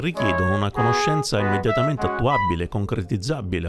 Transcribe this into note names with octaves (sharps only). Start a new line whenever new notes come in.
G#3 C#4 E4 C#5
B3 F#4 G#4
G#3 B3 F#4 B4
E5
G#3 C#4 F#4 F#5
B5